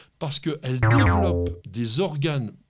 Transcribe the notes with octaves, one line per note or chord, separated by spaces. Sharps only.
A2
A#2
G#2
F2